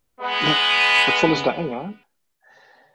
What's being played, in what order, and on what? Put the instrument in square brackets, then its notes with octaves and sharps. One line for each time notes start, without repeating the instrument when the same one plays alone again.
[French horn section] G#3 B3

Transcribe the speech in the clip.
Ja, wat vonden ze daar eng aan?